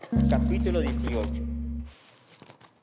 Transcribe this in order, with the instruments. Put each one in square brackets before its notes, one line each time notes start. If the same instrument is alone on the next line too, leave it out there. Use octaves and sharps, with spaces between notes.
[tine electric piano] C#2 A#3